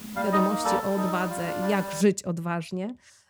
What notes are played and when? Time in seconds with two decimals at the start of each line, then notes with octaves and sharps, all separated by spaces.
0.16 G3 F5
0.32 D#4 D#5
0.48 A#3
0.65 G3 A4
0.81 G3
0.97 D#4
1.13 G3
1.30 F4
1.46 D4
1.62 G3
1.78 G3